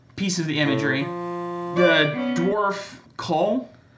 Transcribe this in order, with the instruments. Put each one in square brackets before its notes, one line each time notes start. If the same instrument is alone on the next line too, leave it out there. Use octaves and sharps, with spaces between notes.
[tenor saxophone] A2
F3
[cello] D5
B3 C#4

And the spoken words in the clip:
piece of the imagery the dwarf Koll